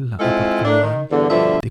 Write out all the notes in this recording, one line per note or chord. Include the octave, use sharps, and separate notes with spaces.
G#3 C4 E4 F4 A4
A2 A#3 D4
D#3
E2 G2 D3
G2 B2 D3 F3 E5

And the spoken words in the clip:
la oportunidad de